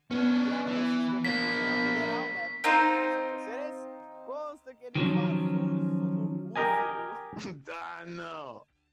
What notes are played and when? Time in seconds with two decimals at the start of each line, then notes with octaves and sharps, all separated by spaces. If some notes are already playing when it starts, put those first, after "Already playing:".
0.11 B3 C#4 D4
0.67 E3
1.25 A#3 D4 B6
2.64 C4 D#4 F4 C5
4.95 D#3 F3 F#3 C#4
6.56 G4 A#4 D#5 G#5